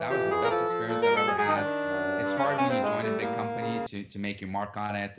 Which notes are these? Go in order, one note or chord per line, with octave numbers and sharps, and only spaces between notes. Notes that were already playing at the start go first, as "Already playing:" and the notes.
Already playing: E3
F2 G4
E3 G#4
A#4
F3 A4
F3
A#2 A4
A#4
A#2
A4
F#3 G#4
G#4
D#3 D#4
D4
D#3
F#2
G2
G2
C#4
G2 D4
C#4
G2
C4
A2 G#3
G3 A3
A2 A#3
A2
C#3